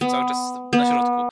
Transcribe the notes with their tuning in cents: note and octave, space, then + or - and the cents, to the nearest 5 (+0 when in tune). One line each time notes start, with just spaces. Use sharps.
B3 +20
B3 -25